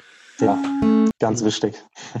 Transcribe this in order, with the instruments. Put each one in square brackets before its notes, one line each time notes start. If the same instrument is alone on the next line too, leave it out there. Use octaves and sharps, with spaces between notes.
[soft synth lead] C#4
[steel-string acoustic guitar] A3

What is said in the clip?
Ja, ganz wichtig.